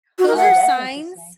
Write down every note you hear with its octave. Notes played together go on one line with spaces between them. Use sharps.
F#4
A#4
F#5